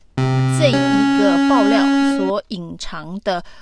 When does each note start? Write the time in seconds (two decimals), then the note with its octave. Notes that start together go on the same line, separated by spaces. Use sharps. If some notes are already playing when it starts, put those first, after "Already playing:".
0.17 C3
0.73 C#4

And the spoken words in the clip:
这一个爆料所隐藏的